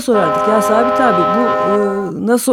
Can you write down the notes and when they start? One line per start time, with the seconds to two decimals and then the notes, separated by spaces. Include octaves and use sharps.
0.13 G#3 C4